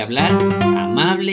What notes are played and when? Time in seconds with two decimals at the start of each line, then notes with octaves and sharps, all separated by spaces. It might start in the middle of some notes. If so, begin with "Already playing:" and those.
0.19 G3
0.29 G3
0.40 G3
0.50 G3
0.61 F4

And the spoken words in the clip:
hablar amable